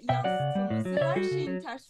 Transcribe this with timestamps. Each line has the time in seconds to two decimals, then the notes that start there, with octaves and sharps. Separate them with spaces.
0.09 B2 E5 G5
0.24 F#3 D5 F#5
0.40 C#3
0.55 G3
0.70 A2
0.85 F#3
0.97 D5
1.01 C#3 C#5 E5
1.16 G3 F#4 A4
1.31 C#3
1.47 F#3